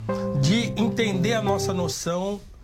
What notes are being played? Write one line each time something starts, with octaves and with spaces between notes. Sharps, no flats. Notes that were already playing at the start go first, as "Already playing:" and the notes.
Already playing: A2
G3 C5
C3
G3
C3
G2 G4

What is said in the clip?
de entender a nossa noção